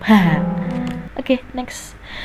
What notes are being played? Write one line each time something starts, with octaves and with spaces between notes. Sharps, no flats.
E3 F3 G3 G#3
B3